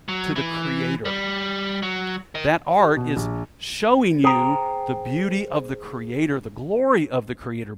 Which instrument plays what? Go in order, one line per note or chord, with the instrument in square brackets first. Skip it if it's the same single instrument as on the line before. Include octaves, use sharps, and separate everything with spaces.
[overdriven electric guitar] F#3
E3
G3
F#3
A#4 D#5
[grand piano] G4
B2
A#1
[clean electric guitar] G#4 C5 G5 A#5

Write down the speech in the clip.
to the Creator. That art is showing you the beauty of the Creator, the glory of the Creator,